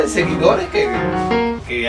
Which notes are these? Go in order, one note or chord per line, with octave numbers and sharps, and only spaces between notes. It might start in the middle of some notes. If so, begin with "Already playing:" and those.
Already playing: D#4
F2 C3 D#3 F#3
G#4
F#4
G#2 D#3 F3 F#3 F4
F#3 F#4
A#3 A#4